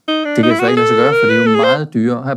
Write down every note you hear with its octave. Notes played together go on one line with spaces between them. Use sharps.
D#4
D4
D#4
E4
F#4
G#4
A4
A#4
B4
A4
G#4
C5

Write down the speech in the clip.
det kan desværre ikke lade sig gøre, for det er jo meget dyrere at have